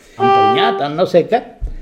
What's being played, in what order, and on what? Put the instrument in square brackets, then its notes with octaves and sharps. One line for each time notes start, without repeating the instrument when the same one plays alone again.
[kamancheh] G4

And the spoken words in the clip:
emprenyat, no sé què,